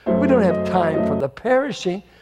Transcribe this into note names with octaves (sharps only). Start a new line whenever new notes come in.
F#2 F#3 A3 C5
D#5
F#2 F#3 A3 D#5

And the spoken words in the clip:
We don't have time for the perishing.